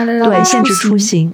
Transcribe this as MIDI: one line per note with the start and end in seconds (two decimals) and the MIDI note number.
0.20 0.28 58
0.33 0.48 66
0.49 0.61 66
0.64 0.80 88